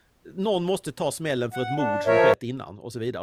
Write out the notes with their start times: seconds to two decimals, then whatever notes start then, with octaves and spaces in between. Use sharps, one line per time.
1.53 F#5
1.76 D4
2.07 F3 A#4 C#5 E5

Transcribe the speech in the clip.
någon måste ta smällen för ett mord som skett innan och så vidare.